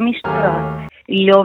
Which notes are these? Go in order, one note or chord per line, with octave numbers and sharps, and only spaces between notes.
D#2 F#3 A3 G4 G#5 F6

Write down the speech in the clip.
משטרה, לא